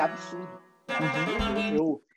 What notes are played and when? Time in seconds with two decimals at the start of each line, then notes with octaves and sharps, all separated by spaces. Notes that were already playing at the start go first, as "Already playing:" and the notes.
Already playing: E3 F#3
0.89 A#3 C4
1.01 A#3 C4
1.14 A#3 C4
1.26 G#3 A#3
1.39 G#3 A3 B3
1.55 G3 A3